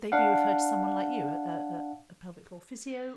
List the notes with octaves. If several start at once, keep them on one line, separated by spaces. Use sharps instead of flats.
D4 F5 F#5